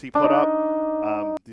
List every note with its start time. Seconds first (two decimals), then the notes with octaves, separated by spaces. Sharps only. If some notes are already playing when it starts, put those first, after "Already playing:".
0.15 D4
0.24 D#4